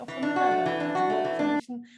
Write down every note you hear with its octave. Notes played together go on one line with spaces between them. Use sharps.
E3
D4
F#4
A3
E3
D4
F#4
A3
E3
D4